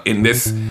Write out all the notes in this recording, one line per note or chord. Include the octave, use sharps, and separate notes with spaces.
A2
B2
A2